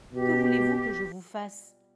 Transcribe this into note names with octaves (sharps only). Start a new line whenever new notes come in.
B2 G4